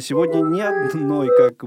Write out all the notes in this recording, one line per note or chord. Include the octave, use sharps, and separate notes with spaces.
B4 C6
G4 G#4 B4 E5
E6
G4 G#4 G5 G#6
G4
B4 C5 D#6 E6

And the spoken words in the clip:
Сегодня ни одной, как